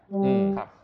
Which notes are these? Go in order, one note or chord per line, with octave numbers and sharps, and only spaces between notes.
G3